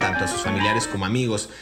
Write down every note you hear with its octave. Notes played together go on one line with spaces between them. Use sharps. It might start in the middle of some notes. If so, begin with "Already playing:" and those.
C#4 E4 F#4 A#4 D5
C4 D5 G#5 G6
F4 G4
E3 A3 C#5
C5 G#5 A#5 B5
D#4 A4 C5 D5